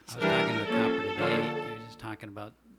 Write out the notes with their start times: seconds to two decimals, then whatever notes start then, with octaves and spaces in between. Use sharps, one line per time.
0.20 E3 G3 D4 A#4
0.68 F3 A#3 C#4 A4
1.17 D3 F3 A#3 C#4